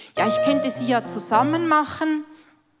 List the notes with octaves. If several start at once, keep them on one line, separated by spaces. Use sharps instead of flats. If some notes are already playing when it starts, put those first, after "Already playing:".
A#2 D#5
D#5
F#3 D5
C3
F3
B2 D5